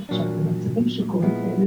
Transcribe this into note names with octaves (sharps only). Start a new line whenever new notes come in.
A#2 F#3 A#3 D4
A#2 F3 G#3 B3 E4